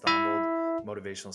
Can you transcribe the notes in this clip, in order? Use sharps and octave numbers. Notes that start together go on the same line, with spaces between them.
E4 E5